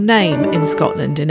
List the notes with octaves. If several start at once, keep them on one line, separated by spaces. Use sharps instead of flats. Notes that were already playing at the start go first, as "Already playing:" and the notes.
D#4
D4
G3
A4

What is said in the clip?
name in Scotland in